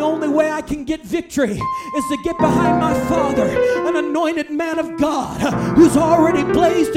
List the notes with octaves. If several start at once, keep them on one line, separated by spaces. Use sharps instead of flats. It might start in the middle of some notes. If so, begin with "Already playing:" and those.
Already playing: C3 F3 G#3
C6
D#2 C#3 F3 G#3 B3 A#5
F5
C5
C#5
C5
B4
F4
E4
C2 A#2 F3
F4
F#4
G4
A4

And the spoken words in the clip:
only way I can get victory is to get behind my father, an anointed man of God who's already blazed